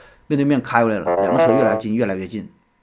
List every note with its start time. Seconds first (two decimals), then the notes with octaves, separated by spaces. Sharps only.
1.06 F2
1.17 G2
1.27 F2
1.38 E3
1.48 A2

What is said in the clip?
面对面开过来了，两个车越来越近，越来越近。